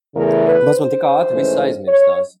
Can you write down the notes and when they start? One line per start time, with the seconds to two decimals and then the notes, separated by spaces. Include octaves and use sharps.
0.15 E2 C#3 E3 A3 A#4
0.44 B4
0.72 C5
1.31 G#2 E3 A3 C#4
1.88 C#5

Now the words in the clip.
Pats man tik ātri viss aizmirstās.